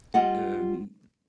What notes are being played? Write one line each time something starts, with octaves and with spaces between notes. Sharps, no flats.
G3 F4 D#5 F#5